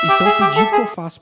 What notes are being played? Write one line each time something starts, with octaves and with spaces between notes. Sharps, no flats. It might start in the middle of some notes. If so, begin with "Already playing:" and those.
Already playing: E5
G4
G#4
G4
A4
G#4